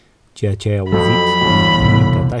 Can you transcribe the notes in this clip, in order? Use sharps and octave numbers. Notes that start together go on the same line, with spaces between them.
F2 F#3 A4 B5
G1 E2
C2 B2 D3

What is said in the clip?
ceea ce ai auzit în, în mintea ta